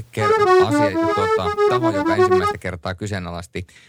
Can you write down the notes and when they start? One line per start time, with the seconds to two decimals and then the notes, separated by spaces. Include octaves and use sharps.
0.21 G#4
0.29 A4
0.38 G#4
0.45 F#4
0.70 D4
0.94 E4
1.08 G#4
1.19 A4
1.44 G#4
1.57 G#4
1.68 F#4
1.81 E4
1.93 D4
2.05 E4
2.18 F#4
2.30 F#4
2.42 G#4